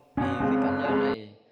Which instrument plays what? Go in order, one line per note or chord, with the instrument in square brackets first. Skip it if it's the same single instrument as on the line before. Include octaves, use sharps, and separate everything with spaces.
[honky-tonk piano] G1 [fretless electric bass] C#4
[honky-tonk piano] F2 C#3 G#3 [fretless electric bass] C4
[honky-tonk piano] G1
F2 C#3 G#3